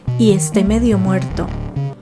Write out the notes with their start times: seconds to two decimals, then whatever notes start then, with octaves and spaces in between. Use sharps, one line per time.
0.08 B2
0.29 D#3
0.54 A3
0.67 C2
0.92 A2
1.06 C3
1.30 D1
1.47 D1
1.76 C#3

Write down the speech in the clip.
y esté medio muerto.